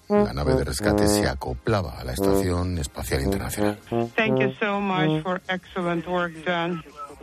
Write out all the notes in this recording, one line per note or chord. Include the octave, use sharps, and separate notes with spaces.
G#3
C3
G#2
G2
G2
G#2
A#2
C3
D#3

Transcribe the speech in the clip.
la nave de rescate se acoplaba a la Estación Espacial Internacional. Thank you so much for excellent work done.